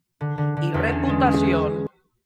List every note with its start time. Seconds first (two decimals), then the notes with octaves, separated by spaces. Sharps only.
0.21 D3
0.38 D3
0.57 D3
0.74 E2
0.92 C#4
1.09 G#3
1.26 G#3
1.44 C#4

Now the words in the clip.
y reputación,